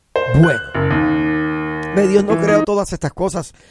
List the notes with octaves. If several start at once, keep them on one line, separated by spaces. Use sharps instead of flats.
C5
F#6
F#1
D#2
E3
D#4